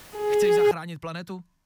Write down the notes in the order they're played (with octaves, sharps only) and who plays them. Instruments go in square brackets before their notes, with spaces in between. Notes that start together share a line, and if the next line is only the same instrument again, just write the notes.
[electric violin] G#4